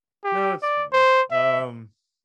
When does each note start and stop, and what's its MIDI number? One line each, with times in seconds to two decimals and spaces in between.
0.25 0.55 67
0.63 0.85 74
0.93 1.22 72
1.31 1.63 76